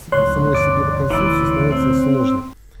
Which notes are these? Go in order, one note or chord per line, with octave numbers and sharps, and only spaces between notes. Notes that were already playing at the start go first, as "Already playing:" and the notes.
D1 C#2 A2 C#5 C6 F#6
G1 D2 G2 D5
F1 D2 E3 E4 D5
C4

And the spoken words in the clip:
самой себе Конституцию становится сложно.